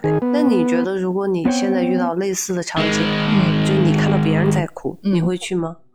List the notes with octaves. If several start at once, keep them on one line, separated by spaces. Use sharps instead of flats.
D#3 G#4
B3
B3 C4 C#5 G5
D#3 G#3